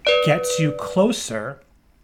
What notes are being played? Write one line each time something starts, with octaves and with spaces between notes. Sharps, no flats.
B4 D5 D7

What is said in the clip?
gets you closer